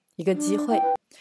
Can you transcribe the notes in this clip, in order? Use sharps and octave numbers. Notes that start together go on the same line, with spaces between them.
D4
E4 G5
B4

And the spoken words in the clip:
一个机会。